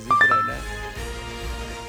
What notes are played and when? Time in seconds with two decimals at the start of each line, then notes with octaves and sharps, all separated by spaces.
0.11 D6
0.21 A6
0.31 E6